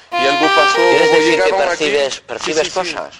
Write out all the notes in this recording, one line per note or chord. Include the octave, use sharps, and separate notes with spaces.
F4
G4
A#4